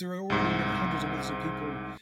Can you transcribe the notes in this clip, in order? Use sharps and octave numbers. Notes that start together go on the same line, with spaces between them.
C2 G#2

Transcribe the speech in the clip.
there are already you know hundreds of millions of people